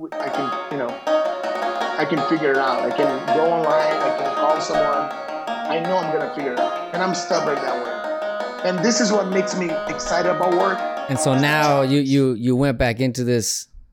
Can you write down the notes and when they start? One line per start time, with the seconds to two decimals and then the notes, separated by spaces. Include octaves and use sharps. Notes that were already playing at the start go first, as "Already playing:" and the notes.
0.12 D#4
0.20 F4
0.27 F#4
0.33 C#4 F4 G#4
0.52 F#3
0.71 F#3
0.89 C#4
1.07 C#4 D#4
1.25 F#3 F4
1.43 F#3 D#4 F#4
1.55 F#4
1.62 C#4 F4 G#4
1.76 G#4
1.81 C#4 F#4 A#4
2.00 F#3
2.17 F#3 F4 G#4
2.36 C#4
2.55 C#4 F4
2.67 F#4
2.72 F#3
2.78 F4
2.91 F#3
2.98 D#4
3.03 F4
3.09 C#4
3.28 A#3 F4
3.45 F3
3.64 D#4
3.70 B4
3.80 F3 A#4
3.91 G#4
4.00 A#3 D#4 F#4
4.19 F3
4.25 F4 G#4
4.37 D#4
4.50 F#4 A#4
4.56 F3
4.73 A#3 D#5 F#5
4.93 D#3
5.11 C#4
5.28 D#3
5.47 A#3
5.65 D#3
5.85 C#4
6.03 D#3
6.20 B3
6.39 F3
6.57 D#4 F4 G#4
6.76 F3
6.94 B3 F4
7.13 F3
7.31 D#4
7.37 A#4
7.47 F3 G#4
7.57 F#4
7.67 B3 F4
7.85 G#3
8.04 D#4
8.22 G#3
8.40 B3
8.59 G#3
8.78 D#4
8.96 G#3
9.13 B3
9.32 G#3
9.51 D#4
9.69 G#3
9.87 B3
10.06 G#3
10.25 D#4
10.43 G#3
10.52 A#4
10.60 A#3 F4 G#4
10.78 D#3
10.97 C#4
11.15 D#3
11.33 A#3
11.52 D#3
11.70 C#4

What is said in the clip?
I can, you know, I can figure it out. I can go online. I can call someone. I know I'm gonna figure it out, and I'm stubborn that way. And this is what makes me excited about work. And so now you you you went back into this